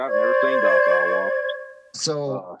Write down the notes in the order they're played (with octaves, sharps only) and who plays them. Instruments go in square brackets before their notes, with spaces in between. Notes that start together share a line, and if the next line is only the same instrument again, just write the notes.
[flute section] C5 D5 C#6 G#6